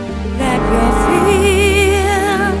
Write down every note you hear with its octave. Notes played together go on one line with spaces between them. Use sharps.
D3 E3 G#3 A3 C4